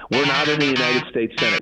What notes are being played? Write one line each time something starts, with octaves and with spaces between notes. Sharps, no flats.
D3
D#3
E3
D3
D3
D#3
E3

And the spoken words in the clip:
We're not in the United States Senate.